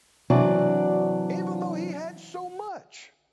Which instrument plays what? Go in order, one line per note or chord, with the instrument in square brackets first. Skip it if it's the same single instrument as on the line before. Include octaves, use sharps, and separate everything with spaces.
[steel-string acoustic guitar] C3 E3 F#3 D4 F#4 D5